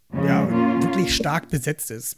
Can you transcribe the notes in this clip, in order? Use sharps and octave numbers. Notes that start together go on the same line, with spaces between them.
F2 C#3 F3 G#3 C#4
A#2 A#3 C#4 F4